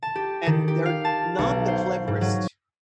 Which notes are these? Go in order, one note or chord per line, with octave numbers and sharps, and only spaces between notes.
A5
G4
D#3
G4
F5
A5
B1
C5
G#2
F#3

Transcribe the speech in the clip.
and they're not the cleverest